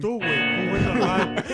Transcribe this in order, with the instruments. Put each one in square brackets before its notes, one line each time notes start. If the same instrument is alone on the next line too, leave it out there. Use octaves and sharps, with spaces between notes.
[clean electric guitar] D2 A#2 B3 F#4 C#5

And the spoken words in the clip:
Tú, güey, un güey normal.